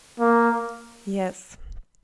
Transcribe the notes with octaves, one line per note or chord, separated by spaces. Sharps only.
A#3